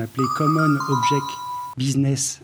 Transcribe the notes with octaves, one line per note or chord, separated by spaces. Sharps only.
D#6
D6
D#6
D#6
F6
C6
B5
B5